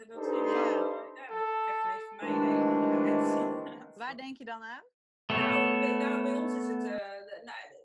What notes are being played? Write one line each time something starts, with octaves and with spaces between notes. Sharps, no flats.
D4 D#4 G4 A4 B4 C5
A4
C3 D#3 E3 G#3 A3 D4
A3 B3 A4 C#5